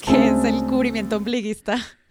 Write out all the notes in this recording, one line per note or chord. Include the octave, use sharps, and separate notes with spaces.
D2 C#3 G#3 A3 C4 A5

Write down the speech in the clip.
Que es el cubrimiento ombliguista.